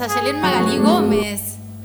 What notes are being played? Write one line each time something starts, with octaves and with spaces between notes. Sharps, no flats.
G#4
F#3 F#4
A3
B3
A3
G#3 D4
G#3
G#3